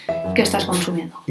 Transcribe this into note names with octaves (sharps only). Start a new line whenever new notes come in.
E3 E5
F#2
F#2
E3
E3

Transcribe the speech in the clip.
qué estás consumiendo.